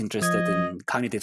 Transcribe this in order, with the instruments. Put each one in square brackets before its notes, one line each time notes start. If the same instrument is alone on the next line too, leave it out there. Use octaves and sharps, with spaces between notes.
[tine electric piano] F3 D#6 G#6 [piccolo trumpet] D#5